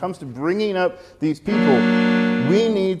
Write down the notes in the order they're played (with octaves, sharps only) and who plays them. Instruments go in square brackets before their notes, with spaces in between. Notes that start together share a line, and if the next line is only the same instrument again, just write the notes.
[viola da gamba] F#3 A#3 D4